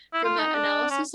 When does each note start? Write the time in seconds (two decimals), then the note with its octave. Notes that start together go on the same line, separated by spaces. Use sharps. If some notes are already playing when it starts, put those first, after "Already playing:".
0.14 E4
0.24 F4
0.39 D#4
0.54 D4
0.91 C#4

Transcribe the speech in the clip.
from that analysis.